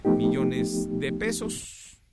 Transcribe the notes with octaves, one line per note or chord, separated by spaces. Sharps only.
F3 A3 B3 D#4 G4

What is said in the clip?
millones de pesos.